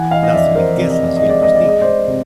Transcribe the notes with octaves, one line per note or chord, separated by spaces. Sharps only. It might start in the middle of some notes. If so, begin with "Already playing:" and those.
Already playing: E3 F#5 G#5
D#5 F5
D#5
F2 D5 E5
A#4 C5
C3 D5
D#5
D5
G#3 D#5
D5
D#5
D5
G#3
D#5
C5 D5
C3